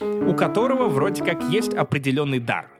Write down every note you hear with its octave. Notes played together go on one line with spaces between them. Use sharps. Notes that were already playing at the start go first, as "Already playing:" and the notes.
G#3
D3
E4
B3
G#3
D3
E4
B3
G#3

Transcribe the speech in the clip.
у которого вроде как есть определенный дар.